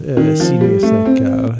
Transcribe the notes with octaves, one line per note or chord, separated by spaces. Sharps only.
D#3
F3
G3
A3
C4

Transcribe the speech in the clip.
ö, színészekkel,